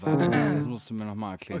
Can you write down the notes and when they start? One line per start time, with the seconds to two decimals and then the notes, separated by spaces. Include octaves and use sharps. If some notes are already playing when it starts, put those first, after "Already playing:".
0.06 D#3
0.13 C#3
0.20 F3
0.27 A#2
0.34 D3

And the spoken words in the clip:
Warte mal, das musst du mir nochmal erklären.